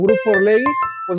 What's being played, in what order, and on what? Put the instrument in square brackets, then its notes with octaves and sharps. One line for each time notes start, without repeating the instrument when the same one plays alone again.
[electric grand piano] C5
A6
C6
E6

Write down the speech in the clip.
Grupo Orlegui. Pues